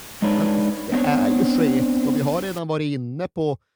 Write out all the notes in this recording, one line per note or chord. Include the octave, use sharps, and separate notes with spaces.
G#3 D4 D#4 B4 C#5 D5
B3 C4 D4 C#5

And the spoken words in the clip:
Men det är ju skevt och vi har redan varit inne på